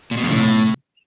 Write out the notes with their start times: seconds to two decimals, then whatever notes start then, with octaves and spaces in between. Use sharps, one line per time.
0.11 A#2
0.17 B2
0.23 F2
0.29 A2